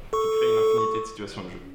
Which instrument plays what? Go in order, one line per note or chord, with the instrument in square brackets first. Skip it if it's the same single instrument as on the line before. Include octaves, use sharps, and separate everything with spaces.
[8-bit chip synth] A4 C#6